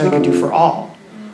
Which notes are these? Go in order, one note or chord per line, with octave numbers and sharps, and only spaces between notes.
F#3
D3
F2